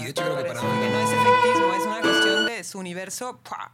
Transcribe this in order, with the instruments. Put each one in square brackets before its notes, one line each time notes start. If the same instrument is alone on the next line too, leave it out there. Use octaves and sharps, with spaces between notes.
[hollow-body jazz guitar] C5 F5
[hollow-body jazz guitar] A2 [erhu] B4
[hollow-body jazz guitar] E4
[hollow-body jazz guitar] E4 A4 D5 [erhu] F#6